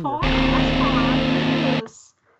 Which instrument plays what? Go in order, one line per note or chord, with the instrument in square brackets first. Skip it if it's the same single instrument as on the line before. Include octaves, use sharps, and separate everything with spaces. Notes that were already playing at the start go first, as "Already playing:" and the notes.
[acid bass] D1 [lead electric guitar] D#2 C4